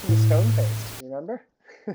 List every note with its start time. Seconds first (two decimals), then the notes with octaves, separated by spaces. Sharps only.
0.09 A2